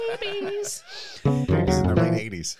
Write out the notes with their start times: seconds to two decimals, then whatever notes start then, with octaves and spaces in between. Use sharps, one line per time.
1.25 C#3 A#3 B3
1.48 F#2 D#3 F3
1.67 D#2 C#3 F#3
1.84 F2
1.96 A#2 E3 F3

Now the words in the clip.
babies. babies in their late 80s.